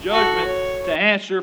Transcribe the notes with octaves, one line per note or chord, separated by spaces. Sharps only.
F#4 A4
C#5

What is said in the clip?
judgment to answer